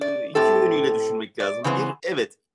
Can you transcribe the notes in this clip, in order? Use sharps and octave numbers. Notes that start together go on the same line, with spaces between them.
D5
A2 C4 G4 A4
D5
C#3 E3 B3 C4